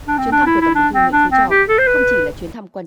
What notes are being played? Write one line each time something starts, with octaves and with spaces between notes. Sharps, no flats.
D4
C4
D4
E4
E4
D4
C4
D4
C4
G4
A4
C5
B4